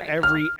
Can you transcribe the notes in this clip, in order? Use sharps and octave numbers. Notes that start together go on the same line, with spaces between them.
F6